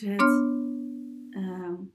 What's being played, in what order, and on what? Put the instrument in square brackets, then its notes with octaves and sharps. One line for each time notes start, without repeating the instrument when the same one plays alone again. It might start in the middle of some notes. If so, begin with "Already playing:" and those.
[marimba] B3 D4 C#5 C6 F6